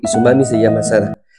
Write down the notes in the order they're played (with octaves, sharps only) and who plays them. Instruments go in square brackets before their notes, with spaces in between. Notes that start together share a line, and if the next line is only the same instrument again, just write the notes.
[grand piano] E5
A2 F#5
A2 E5
D#5
E3 E5
E3 D#5
A2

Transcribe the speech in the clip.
y su mami se llama Sara.